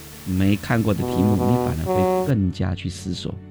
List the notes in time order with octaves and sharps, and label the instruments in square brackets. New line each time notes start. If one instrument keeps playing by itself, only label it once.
[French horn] B2
B2
F#3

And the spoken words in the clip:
没看过的题目，你反而会更加去思索